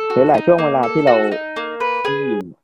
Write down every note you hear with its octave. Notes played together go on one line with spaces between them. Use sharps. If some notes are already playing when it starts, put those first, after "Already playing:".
Already playing: A4
F#4
D#4
A#3
A4
F#4
D#4
A#3
B4
G#4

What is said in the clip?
อหลายๆช่วงเวลาที่เราอันนี้อยู่